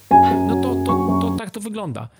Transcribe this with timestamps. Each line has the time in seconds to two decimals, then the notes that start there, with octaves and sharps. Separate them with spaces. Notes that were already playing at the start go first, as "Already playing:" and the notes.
0.11 F#2 G#5
0.31 F#2
0.49 F#3
0.69 F#2
0.89 F#3 C#6
1.08 F#2